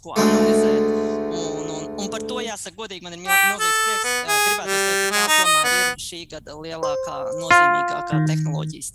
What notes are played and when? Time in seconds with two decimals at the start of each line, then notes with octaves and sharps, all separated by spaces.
0.16 D2 G#3 A3
3.28 G4
3.59 A4
4.04 B3
4.28 G#4
4.64 G3
5.11 G#3
5.28 D#4
5.44 D#5
5.64 B3
6.83 C5
7.51 F4
8.12 D#3